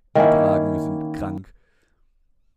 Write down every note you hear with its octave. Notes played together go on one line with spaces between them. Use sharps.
D#3 A#3 C#4 E4